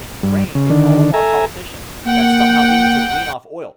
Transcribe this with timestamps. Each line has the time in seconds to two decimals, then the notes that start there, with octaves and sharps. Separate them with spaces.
0.23 G2
0.55 C#3
0.70 D3 D#3 D4
1.14 A4 E5 G#5 A#5
2.06 A#3 F#5 G5